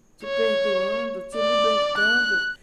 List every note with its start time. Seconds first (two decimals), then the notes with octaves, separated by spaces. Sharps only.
0.25 C#5
1.36 D5
1.98 F#6